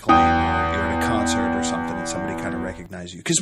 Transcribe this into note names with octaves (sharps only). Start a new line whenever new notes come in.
E2 G5 D#6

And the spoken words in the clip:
claim or you're at a concert or something and somebody kind of recognizes you because